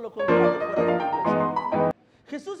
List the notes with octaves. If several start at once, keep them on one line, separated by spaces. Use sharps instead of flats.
C#5
F3 A#3 D4 C5
D5
D#5
F3 A#3 D4 D#5
F5
G5
A#5
E3 G#3 B3 D#4 C6
C6
B5
E3 G#3 B3 D#4 G5